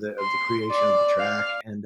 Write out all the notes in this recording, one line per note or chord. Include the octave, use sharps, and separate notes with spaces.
C6
D5
F5